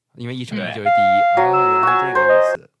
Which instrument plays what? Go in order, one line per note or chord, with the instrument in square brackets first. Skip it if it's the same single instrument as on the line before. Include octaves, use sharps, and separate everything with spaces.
[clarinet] F5
[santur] F#3
[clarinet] E6
[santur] F#4 G#5
C5
[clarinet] D#5